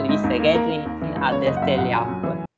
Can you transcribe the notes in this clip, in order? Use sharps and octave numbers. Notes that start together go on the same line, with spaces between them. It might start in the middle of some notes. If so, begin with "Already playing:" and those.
Already playing: G#1 G#3 E5
G#2 D#5
D#2
A#3
A#3 A#4
A#3
D#2
E3
C#2
C#3 C#5
F#1 D#5
F#5
F#2 E5
A#1 F#5
F#3 G#5
F#2
E3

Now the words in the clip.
di vista di Kathleen a Delta e le acque